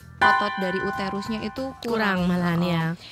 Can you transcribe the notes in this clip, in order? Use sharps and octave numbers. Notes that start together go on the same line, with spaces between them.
G5 B5 C6 F#6 A6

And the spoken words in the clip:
otot dari uterusnya itu kurang kurang, malahan Oh, ya.